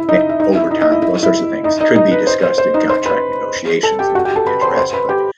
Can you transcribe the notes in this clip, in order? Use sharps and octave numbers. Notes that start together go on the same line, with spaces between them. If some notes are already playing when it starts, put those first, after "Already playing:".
Already playing: E4 E5
D#4 D#5
E5
D#4 D#5
E4 E5
D#4 D#5
D#4 D#5
E4 E5
E4 E5
E4 E5
D#4 D#5
D#4 D#5
D#4 D#5
B4
C5
C5
C5
D#4 D#5
C5 C6
B4 B5
A4 A5
G4 G5
F#4 F#5
G4 G5
A4 A5
B4 B5
C5 C6
C5 C6
B4 B5
G4 G5